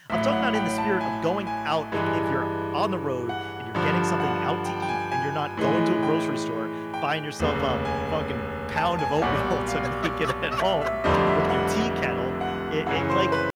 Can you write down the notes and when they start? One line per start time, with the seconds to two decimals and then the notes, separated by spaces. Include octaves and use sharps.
0.10 A1 A2 F#3 E5
0.33 F#5
0.55 G5
0.78 A5
1.01 G#5
1.47 G#5
1.92 G2 E3 G#3
3.29 F#5
3.75 G2 D3 F3
4.20 F#5
4.66 G5
4.82 G5
4.89 G#5
5.12 G#5
5.57 A2 E3 G#3
6.03 G5
6.94 G5
7.39 F1 D#2 C#3
7.85 G#5
8.76 A5
8.99 G#5
9.22 B1 A#2 G3 F#5
9.68 F5
10.59 E5
10.82 E5
11.04 F1 F2 D3 G3 C4 D#5
11.27 E5
11.50 F#5
12.41 F#5
12.86 F#2 C#3 E3 F#5
13.10 C5
13.32 B4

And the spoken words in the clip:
I'm talking about in the spirit of going out if you're on the road and you're getting something out to eat and you're not going to a grocery store buying yourself a fucking pound of oatmeal to make it at home with your tea kettle. It, it like